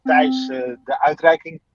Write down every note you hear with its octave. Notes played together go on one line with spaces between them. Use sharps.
C4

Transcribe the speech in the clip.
Thijs de uitreiking